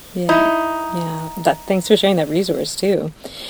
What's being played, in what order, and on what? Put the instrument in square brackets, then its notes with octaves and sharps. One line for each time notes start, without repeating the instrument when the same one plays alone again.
[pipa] D#4 [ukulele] E4